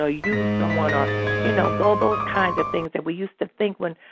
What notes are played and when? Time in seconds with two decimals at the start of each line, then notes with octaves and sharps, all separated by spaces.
0.24 B6
0.32 G#2 G#3 A#6
0.70 B6
0.89 A#6
1.08 A6
1.27 G#6
1.45 G#6
1.64 D6
1.83 C6
2.01 C#6
2.11 D#6
2.20 D6
2.35 C6
2.39 C#6
2.58 D6